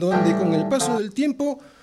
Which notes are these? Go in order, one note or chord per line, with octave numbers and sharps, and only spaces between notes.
A2 E3 G3 D4 G4
D3 F3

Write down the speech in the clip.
donde con el paso del tiempo